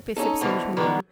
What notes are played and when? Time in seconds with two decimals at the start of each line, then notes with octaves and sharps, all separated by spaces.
0.17 C#4 D#4 A4
0.41 B2 D3 E3 F3
0.77 B2 D3 D#3 G#3 B3 B4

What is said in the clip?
percepção de mundo.